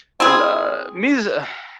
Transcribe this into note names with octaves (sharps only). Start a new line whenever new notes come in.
C4 E4 G#4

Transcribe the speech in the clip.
آه، ميزة